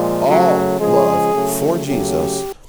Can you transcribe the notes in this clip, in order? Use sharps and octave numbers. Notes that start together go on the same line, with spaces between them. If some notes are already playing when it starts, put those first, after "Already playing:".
Already playing: A#2 F3 G#3 F4
C#3 F#3 A3
C#3 F3 G#3 G#4
C#3 F#3 A3
C#3 F#3 A3 G4